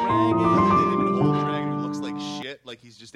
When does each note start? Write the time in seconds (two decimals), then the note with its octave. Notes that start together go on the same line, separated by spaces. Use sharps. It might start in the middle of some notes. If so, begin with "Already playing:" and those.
Already playing: A#3 A#5
0.09 A2 C6
0.31 F3 D#6
0.44 D6
0.54 G3 C6
0.70 D6
0.76 G3
0.98 G3
1.21 D3